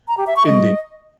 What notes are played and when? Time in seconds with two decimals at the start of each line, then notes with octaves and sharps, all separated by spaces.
0.08 A#5
0.17 G4
0.27 E5
0.36 C#6
0.46 D#5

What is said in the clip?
in mhm. den